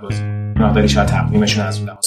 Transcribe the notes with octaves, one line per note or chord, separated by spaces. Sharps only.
G#2
C#2
D#1
G#2